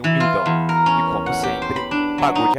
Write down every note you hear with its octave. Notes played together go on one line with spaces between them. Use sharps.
E3
F4
E2
A#4
C#4
F#5
G4
C5
B5
D4
F#3
D#4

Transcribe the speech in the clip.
humildão, e como sempre, pagou de